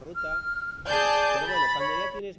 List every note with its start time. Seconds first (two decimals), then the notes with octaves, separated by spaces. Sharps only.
0.16 F6
0.86 G#4 D5 A5 G6
1.48 B5 A6
1.79 C#5